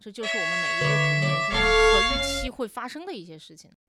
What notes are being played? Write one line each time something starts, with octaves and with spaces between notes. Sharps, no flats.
C#5 E5
D3 B4 D5
C#5 D5
D1 A3 A4 C#5 F5
F1 C#4